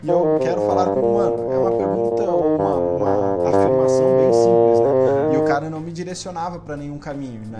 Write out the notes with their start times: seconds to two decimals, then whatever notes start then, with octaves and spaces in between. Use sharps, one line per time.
0.08 F3
0.24 D#3
0.39 C3
0.51 A#2
0.55 G#2
0.71 G2
0.86 G2
0.96 C3
1.02 A#2
1.37 A#2
1.48 C3
1.64 A#2
1.80 G2
1.96 A#2
2.11 A#2
2.27 F3
2.42 D#3
2.58 G2
2.73 F2
2.99 G#2
3.05 G2
3.16 G#2
3.21 G2
3.36 F2
3.52 G2
3.68 C3
4.30 A#2
4.85 C#3
4.92 C3
5.08 C#3
5.23 D#3